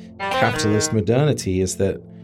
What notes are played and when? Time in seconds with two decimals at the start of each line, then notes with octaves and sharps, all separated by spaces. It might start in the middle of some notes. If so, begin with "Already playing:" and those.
0.20 G3
0.31 C4
0.42 B3
0.54 D#3